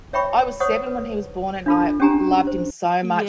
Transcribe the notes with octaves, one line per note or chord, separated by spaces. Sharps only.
C#5 E5 G5 B5 C#6
C5 C#5 F#5 C#6 D#6
B4
D4 F4 A4
C#4 D4 G4 G#5 A#5
C5